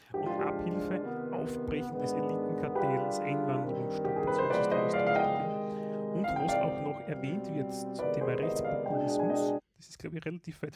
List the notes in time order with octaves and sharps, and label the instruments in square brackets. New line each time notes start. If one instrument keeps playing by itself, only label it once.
[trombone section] G#2 F3 G#3 D4 [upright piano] G4
[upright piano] F4
G4
[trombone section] C3 D#3 B3
G#2 D#3 G#3 B3 D4
[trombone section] D3 G3 D4 F4 G#4 [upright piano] G4 B4
[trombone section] G2 D#3 G3 C4
[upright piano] G4
G#4
B4
C5
[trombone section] F3 G#3 B3 [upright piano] B4 D5
[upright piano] C5 D#5
D5 F5
F5
D#5 G5
[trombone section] C3 D#3 G#3
[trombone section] G#2 F3 C4 [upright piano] F5
[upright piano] G5
D5 F5
[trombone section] B2 G3 C4
[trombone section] C3 D#3 G#3 B3 [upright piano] B4 D5
[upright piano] G#4 C5
C5 D#5
D#5
D5 F5
[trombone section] B2 G#3 D4 G#4 [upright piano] D#5 G5
[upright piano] D#5 G5
G#5
D#5 G5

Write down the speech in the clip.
und Abhilfe, Aufbrechen des Elitenkartells, Einwanderungsstopp und so, was dann alles da steht. Ja. Und was auch noch erwähnt wird zum Thema Rechtspopulismus, das ist, glaube ich, relativ weit